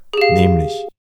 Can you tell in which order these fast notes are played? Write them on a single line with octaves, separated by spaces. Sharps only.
G#4 G4 F5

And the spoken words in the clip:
nämlich